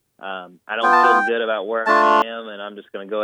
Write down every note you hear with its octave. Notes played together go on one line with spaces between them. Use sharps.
B3 F4 G5
A5
G5
A3 D4 F4 A5